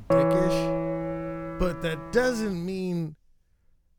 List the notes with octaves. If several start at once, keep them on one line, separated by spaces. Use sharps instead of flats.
E3 C#5